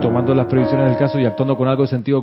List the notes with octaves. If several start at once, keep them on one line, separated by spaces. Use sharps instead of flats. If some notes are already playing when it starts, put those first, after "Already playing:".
Already playing: F#2 D3 F3 A#3 D4 E4
C#4 D#4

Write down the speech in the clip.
tomando las previsiones del caso y actuando con algo de sentido